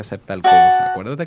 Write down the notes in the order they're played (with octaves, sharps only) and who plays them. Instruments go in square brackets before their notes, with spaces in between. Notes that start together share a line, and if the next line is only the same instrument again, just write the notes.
[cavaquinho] F#4 D5 F#5 A5